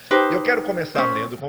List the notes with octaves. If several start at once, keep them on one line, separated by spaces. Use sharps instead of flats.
D#4 G4 B4 C5
C#4 C5